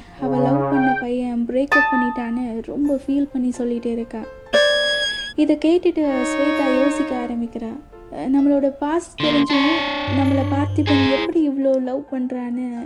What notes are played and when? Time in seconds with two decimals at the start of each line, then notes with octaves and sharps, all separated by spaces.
0.18 C#3
0.69 G5
1.72 A5 D#6
4.53 C5 D5 G#6
6.08 D#4 C#5
9.20 D3 A#3 C6
9.50 D4 C#5
10.08 G2
10.87 G#4 C5
11.18 E4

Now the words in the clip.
அவள் லவ் பண்ண பையன் பிரேக்கப் பண்ணிட்டான்னு ரொம்ப ஃபீல் பண்ணி சொல்லிகிட்டே இருக்கா. இதை கேட்டுட்டு ஸ்வேதா யோசிக்க ஆரம்பிக்கிறா. நம்மளோட பாஸ்ட் தெரிஞ்சும் நம்மளை பார்த்திபன் எப்படி இவ்வளோ லவ் பண்ணுறான்னு